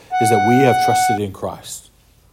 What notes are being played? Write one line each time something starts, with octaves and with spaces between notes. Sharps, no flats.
F#5